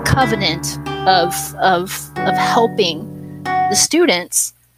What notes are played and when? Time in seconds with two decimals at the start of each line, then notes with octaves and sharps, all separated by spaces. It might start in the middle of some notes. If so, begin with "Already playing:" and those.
Already playing: D2 C#3 G3 A#3 D4
0.21 E4
0.86 G4
2.16 G1 G2 F#3 B3 F#4
3.46 F#4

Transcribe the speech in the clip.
covenant of of of helping the students